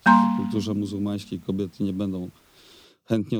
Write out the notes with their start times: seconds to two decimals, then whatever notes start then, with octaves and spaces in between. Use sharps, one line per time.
0.06 G3 A#3 A#5 C6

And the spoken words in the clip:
W kulturze muzułmańskiej kobiety nie będą chętnie